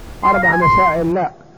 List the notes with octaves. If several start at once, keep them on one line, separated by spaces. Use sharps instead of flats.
C6
F5
A#5
G#5
C6